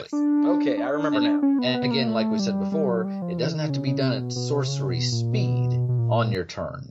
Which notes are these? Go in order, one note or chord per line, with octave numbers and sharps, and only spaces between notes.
D4
D4
C#4
B3
B3
A#3
A3
G3
G3
F#3
G3
F3
E3
D#3
C#3
C#3
C3
B2
B2
C3
C#3
B2
A#2
B2
B2
A#2